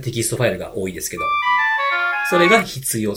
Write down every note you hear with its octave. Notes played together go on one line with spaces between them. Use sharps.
D6
B5
A5
C#5
F4
G#5
D4
C#6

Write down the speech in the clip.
テキストファイルが多いですけど。それが必要。